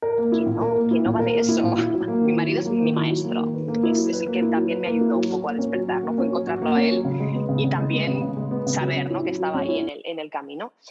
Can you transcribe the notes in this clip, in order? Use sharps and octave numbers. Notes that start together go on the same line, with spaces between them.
A#4
A#3
E4
A#2
A#4
A#3
E4
A#2
A#4
A#3
E4
A#2
E4
F#3
A#3
D#3
E4
F#3
A#3
D#3
E4
F#3
A#3
D#3
B4
A#3
E4
F#3
B4
A#3
E4
F#3
B4
A#3
E4
F#3
F#4
A#3
C#4
F#3
F#4
A#3
C#4
F#3
F#4
A#3
C#4
F#3
C#3
G#3
B3
C#3
C#3
G#3
B3
C#3
C#3
G#3
B3
C#3
F#3
C#4
E4
F#3
F#3
C#4
E4